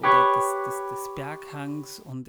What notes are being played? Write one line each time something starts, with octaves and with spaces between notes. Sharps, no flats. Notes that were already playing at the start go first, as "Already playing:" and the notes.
G4 B4 C#5